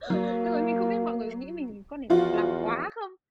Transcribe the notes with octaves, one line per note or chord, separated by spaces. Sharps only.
F#3 A#3
E2 F3 F4 F#4